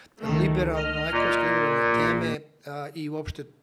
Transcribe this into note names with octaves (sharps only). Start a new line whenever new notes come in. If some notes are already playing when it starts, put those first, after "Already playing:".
C#2 D#3 A3
D#5 F6
A#2
A#1